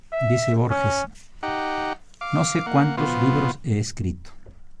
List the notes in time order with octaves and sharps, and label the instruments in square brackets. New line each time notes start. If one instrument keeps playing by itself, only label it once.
[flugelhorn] E5
C#4
[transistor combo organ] D#4 G4 F#5
F5 D6
A#3 F#5
B2 F3 B3 F4